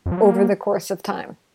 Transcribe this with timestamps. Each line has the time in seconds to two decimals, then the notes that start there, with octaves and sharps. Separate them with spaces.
0.06 F2
0.12 F3
0.17 F#3
0.23 A#3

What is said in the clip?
over the course of time.